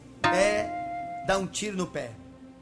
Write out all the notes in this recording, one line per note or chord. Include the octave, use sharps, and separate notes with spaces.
D#4 F4 F5 A5